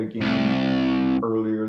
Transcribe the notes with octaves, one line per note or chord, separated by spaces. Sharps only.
C2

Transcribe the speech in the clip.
a game earlier